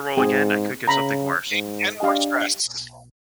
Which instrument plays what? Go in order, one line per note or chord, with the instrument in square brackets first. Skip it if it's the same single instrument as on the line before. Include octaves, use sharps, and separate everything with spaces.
[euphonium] G#2 [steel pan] C4 G#4 G5
[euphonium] C#3 [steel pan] A#5 B5
[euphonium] G#2
[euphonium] D4 [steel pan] G4 D#5 F5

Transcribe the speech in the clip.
roll again, I could get something worse. 10 more stress